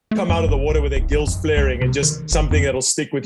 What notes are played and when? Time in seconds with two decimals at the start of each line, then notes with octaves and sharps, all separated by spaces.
0.11 A3
0.29 F#2
0.48 F#1
0.69 C2
0.95 D1
1.11 A1
1.27 F#2
1.57 C#2
1.81 C3
2.03 D#3
2.32 G#1
2.51 F2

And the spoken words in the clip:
come out of the water with their gills flaring and just something that'll stick with